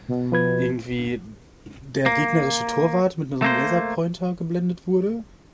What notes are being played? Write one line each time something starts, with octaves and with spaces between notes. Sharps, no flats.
B2
F3 B4 G#6
A#3
A3 A#3 C5